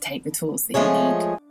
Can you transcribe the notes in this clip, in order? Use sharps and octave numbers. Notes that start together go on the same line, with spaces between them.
F3 G#3 A3 G#4 C#5